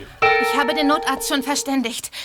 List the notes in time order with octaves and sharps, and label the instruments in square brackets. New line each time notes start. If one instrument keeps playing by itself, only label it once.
[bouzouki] A4 A#4 G5 A#5